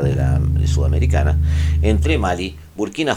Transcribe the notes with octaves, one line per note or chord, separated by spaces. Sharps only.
D#2 G#2 C3 D#3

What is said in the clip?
de la sudamericana, entre Mali, Burkina